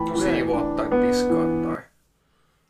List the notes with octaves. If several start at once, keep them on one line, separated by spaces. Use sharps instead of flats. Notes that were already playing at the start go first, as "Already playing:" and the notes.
Already playing: E3 A3 G5 A5 B5
E3
D4
B3
E3